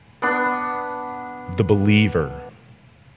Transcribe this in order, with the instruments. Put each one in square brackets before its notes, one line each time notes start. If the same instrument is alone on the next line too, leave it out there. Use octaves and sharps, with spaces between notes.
[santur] B3 D4